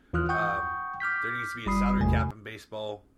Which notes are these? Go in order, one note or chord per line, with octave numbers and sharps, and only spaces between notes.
D#2 E3 F4 D#6 F6 F#6
F#5 G5 C#6 D#6 G6
D6 F6 G6 B6
G1 G3 B5 D#6 C7
G#1 E2 C3 A3 G#5